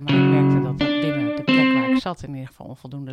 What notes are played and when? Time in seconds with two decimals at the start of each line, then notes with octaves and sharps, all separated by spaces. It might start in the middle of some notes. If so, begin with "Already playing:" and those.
0.09 C#3 F#3
0.81 D4
1.49 C4